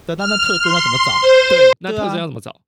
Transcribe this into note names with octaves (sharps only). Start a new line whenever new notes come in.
F6
C6
C5